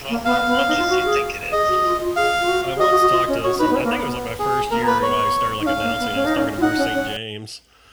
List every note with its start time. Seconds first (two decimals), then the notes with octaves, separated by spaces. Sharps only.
0.09 A#3
0.25 B3 F5
0.47 B3
0.57 C#4
0.68 D#4
0.78 F4
0.89 F#4
1.05 G#4
1.52 G#4 D#5
1.68 F#4
1.85 F4
2.00 F4
2.16 G#4 F5
2.40 F4
2.48 F#4
2.76 G#4
2.80 F#4 D#5
2.90 F#4
3.01 F#4
3.12 F4
3.28 C#4
3.44 F#4 C#5
3.59 D#4 B4
3.70 B3
3.75 C#4
3.84 A#3
3.91 B3
4.39 G#4
4.71 A#3 A#4
4.80 B3
4.87 A#3 B4
5.03 B3 C#5
5.61 D#4
5.66 C#4 F5
5.82 A#3
5.99 B3
6.14 C#4
6.26 D#4
6.37 C#4
6.58 F4
6.62 D#4 F#5
6.77 C#4
6.94 C#4